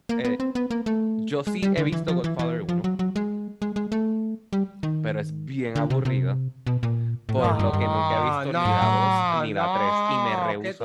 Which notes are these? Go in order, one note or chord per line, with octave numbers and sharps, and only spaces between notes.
A#3
B3
C4
B3
A#3
A3
G#3
G3
D3
E3
F3
E3
E3
F3
F#3
F#3
G#3
G#3
G#3
A3
G3
D#3
D3
C3
C3
B2
A#2
A2
G#2
G2
G2
G#2
A2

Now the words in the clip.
eh, yo sí he visto Godfather 1. Pero es bien aburrida por lo que nunca he visto ni la 2 ni la 3 y me rehuso